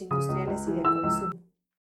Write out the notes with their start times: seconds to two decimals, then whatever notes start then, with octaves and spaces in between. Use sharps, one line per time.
0.11 C#3 D#6
0.29 C#2
0.47 C#2
0.67 E3
0.84 E3 E6
1.03 C#2